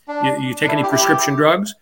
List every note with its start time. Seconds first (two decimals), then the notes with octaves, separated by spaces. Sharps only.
0.08 D4
0.63 D4
0.68 E4
0.83 G4
0.92 E4
0.98 G4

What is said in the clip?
you, you take any prescription drugs?